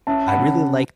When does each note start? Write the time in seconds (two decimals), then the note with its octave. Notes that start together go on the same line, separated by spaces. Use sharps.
0.07 C#4 E5 A5
0.28 F#5 B5
0.38 C#3